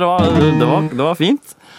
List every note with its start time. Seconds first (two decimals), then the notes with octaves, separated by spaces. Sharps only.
0.18 G#2
0.24 C#3
0.30 B2
0.35 E3
0.41 D#3